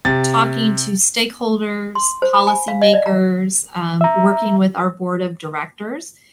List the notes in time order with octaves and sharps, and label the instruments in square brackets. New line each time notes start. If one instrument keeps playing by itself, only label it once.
[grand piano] C3 A6
[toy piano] C6
C5
B5
G#5
F5
D#5
D5
A#5
[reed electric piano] E5 A#5